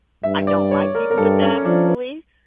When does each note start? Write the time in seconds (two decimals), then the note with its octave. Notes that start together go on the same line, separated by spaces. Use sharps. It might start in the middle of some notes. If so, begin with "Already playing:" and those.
0.23 G2 E5
0.47 D5
0.71 C#5
0.95 A#4
1.11 A#4
1.18 G2 A4
1.41 C#4
1.64 F3 D4